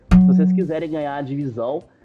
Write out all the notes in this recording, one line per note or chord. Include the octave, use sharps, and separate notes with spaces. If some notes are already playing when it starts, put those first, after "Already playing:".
F#3